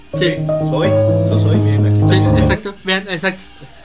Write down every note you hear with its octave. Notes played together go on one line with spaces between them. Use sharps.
D#3 C#5
D#3
D#5
D#3
G#2 C#5
E3
G#2
G#2
G#2
D#3
D2 C5